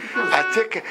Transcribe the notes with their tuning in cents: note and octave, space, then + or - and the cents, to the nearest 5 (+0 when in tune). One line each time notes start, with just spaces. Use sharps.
F#4 +10